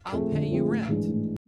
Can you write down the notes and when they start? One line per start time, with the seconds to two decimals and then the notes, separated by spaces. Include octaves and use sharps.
0.12 F3 A3 C4 G#4
0.32 D3
0.50 F3 A3 C4 G#4
0.70 A1
0.88 G#2 E3 G#3 D4
1.08 A1